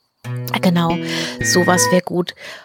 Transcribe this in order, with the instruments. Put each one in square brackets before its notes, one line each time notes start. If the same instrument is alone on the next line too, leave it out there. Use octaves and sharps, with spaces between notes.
[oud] B2
[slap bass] E3
[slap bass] A2 [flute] A#6
[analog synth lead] B4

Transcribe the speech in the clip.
Genau, sowas wäre gut.